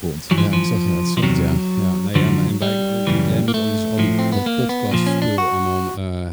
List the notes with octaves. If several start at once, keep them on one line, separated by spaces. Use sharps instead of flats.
G2 E3 F#3
F3
F3
F3
E2 C3 D#3 F#3
F#2 D3 F3 F#3
G3
F#2 C#3 E3
A#3
A3
A2 F3
C4
B3
A#3
B3
A#2 F3
C#4
D4
F#4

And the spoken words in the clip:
rond. ja ik zag het, zag het ja. ja nee, en, en wij, eh, jij moet anders al die, dat podcast-spul allemaal eh,